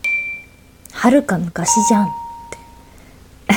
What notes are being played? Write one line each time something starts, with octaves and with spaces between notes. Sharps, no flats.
D7
A#5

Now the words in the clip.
はるか昔じゃんって。